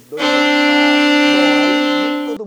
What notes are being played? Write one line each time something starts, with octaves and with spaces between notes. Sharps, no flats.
C4 D4